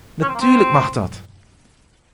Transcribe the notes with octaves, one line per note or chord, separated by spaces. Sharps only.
C#4
C4
A#3
C4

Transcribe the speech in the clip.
Natuurlijk mag dat.